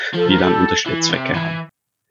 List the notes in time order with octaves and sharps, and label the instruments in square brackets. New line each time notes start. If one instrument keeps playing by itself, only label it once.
[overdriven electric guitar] F3 [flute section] A4
[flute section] A#4
[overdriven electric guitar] G3 [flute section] A4
[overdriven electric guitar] E3
C3
E3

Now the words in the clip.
die dann unterschiedliche Zwecke haben.